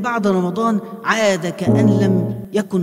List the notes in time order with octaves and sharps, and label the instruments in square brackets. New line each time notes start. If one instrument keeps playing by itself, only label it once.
[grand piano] A#2 G#3 C#4